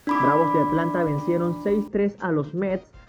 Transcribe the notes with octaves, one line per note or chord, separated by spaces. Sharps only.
D4 B5 D6